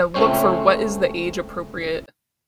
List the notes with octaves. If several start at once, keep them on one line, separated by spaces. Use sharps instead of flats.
C#2 A3 C4 C#4 C5 C#5